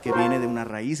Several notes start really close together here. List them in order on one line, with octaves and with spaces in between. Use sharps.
F#4 A#4 C5 F4 A5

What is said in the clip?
que viene de una raíz